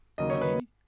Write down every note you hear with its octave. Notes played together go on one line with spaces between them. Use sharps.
D#2 C#3 F#3 A#3 D#5
C#5
B4